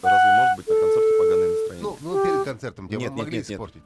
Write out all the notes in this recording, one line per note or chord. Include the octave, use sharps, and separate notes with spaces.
F#5
A4
G4